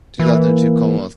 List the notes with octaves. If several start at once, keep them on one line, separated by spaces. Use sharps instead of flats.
E3 A#3